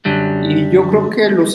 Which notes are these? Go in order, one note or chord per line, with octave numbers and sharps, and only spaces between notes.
F#2 D3 F#3 G3